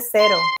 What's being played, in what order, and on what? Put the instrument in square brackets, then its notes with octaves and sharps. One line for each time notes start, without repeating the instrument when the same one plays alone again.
[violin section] C6